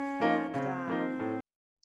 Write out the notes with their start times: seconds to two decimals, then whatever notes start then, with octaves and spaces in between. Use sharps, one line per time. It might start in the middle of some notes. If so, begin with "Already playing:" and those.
Already playing: C#4
0.20 F3 A#3 D#4
0.54 C#3 C#4
0.58 C4
0.87 F3 A#3 D#4
1.20 A2